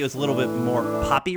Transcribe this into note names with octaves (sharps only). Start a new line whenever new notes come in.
A2 E3 D4
D4